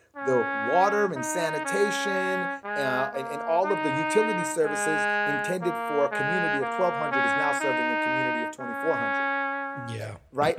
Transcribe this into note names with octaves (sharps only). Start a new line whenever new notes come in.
C#4
D#4
C#4
G#3
A#3
D#4
G#3
A#3
G#3
A#3
C#4
D#4
C#4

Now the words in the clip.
the water and sanitation uh, and, and all of the utility services intended for a community of 1200 is now serving a community of 2400 Yeah. right?